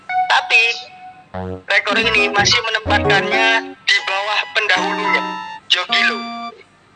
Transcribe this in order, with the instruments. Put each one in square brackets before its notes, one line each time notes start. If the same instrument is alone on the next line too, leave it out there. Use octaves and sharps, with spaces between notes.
[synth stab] F#5
F#2
[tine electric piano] G#3 B3 C4 G#4
B1 E5 B5 E6 G#6 C#7
B3 E4 G#4 C#5 E5 G5
C2 F#2 A#2 F#3 A#3 F#4
B4 A#5 C6 C#6 E6 F#6
[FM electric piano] F2 [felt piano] B3 C#4 D#4
[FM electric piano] D3 F#5 C#6 [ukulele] G#4 A#4
[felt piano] F#3 G#3 [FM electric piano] C#5
[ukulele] C#4 F#4 G5 [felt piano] G6
[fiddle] G#5 B5
[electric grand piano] F#3 D#4 G4 [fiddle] A5 A#5
[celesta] B5 E6
[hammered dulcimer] A#3 [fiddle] D6